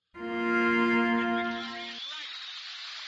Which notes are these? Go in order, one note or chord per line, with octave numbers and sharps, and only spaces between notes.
A#3 F4